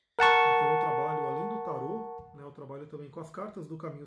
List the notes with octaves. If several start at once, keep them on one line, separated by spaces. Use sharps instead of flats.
A#4 F#5 A5 C#6